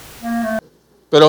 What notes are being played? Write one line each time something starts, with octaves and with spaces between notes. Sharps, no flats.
A#3
A3